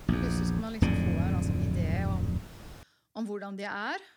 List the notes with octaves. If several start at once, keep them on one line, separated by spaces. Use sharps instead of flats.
A#1 E2
D1 F2 G#2 D3